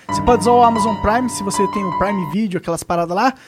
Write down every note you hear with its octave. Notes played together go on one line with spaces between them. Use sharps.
G2 D#3 B5
A#5
B5
A#5
B5
A#5
B5
C6
B5
A#5